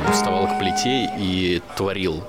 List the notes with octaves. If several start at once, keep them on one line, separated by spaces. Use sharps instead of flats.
G#3 A#4 F#5